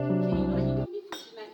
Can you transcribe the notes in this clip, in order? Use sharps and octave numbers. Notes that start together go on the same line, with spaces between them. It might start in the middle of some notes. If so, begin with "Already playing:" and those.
Already playing: C3 D4
F#3
C2
C3